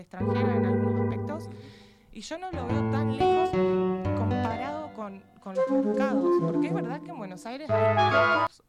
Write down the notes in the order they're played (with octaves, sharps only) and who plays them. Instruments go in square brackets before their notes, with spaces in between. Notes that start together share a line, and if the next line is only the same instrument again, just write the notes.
[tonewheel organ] G#2 G#3 A#3 G4 B4
[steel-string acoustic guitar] F2
A2
F#4
F#3
G2
B3
F5
[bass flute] C5
C#4
G#3
C5
C#4
F4
E3
D4
E3
[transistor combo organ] G#2 [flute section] A4 E5
[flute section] F#4 D6 [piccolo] G#5
[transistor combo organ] F4 C#6 D#6 [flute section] B4 E5 [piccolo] F6
[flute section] D#4 D5 B5